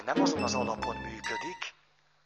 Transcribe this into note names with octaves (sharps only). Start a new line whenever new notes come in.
D#3 F3 A#3 B3 C#4 D#4
F#2 C3 G#3 E7
C2 A5
A#5 B6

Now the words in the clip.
nem azon az alapon működik,